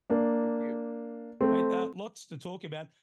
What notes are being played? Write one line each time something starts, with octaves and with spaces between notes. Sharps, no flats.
A#3 D4
A3 C4